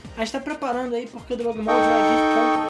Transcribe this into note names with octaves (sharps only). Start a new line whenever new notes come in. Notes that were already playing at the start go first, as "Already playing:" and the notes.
D#4 A4 D#5 G5 C#6